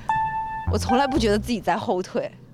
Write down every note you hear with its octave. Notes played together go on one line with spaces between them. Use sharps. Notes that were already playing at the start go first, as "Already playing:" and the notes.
A5
F2
G5
B1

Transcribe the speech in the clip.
我从来不觉得自己在后退。